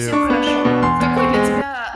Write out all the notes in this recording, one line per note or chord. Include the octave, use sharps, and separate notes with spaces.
D4 C#6
B3
D4
B2
E2 C6
E2
C4 C#6
G#3